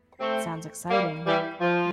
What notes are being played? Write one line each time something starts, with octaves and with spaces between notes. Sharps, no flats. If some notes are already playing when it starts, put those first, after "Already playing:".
A3 C4
G3 A#3
E3 G3
F3